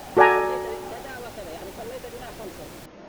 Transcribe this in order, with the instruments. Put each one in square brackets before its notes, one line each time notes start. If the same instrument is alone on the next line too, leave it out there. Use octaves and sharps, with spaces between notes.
[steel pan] F#4 A4 D5 F#5 G#5 A#5